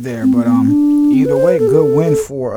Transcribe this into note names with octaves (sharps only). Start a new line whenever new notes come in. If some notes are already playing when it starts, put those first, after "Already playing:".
C4
B3
B3
C4
D4
C4
B4
C5
B4
A4
G4
A4
A4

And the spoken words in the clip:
there. But um, either way, good win for